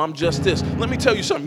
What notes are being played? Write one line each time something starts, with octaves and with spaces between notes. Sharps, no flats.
E2 G2 C#3